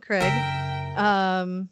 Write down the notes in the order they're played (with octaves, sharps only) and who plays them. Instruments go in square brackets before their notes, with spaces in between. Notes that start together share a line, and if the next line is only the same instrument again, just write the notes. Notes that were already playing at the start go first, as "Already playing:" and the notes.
[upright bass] F#2 C#3 [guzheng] A#4 E5 [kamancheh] G5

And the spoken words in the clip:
Craig. Um,